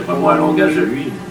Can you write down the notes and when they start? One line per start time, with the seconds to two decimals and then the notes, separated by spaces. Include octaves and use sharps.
0.12 C#3
0.21 D#3